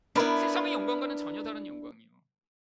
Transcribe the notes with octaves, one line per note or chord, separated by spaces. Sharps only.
B3 D4 E4 A#4 B4